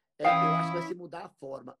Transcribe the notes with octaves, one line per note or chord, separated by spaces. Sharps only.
E3 C#4 E4 F5 G5 D#6